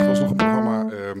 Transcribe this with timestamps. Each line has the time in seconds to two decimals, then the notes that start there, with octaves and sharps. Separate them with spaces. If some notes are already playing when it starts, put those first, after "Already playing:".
Already playing: G3 D4
0.39 A3